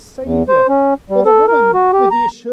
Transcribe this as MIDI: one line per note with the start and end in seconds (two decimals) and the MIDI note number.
0.23 0.43 40
0.49 0.67 72
0.69 0.94 61
1.10 1.23 55
1.26 1.46 69
1.48 1.71 70
1.74 1.91 66
1.93 2.09 67
2.11 2.28 82